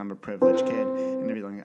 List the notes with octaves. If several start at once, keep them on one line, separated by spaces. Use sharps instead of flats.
C4